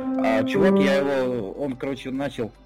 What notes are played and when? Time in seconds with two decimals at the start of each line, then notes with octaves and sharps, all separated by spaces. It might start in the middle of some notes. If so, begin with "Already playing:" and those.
Already playing: C4
0.54 G3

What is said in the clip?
а, чувак, я его, он, короче, начал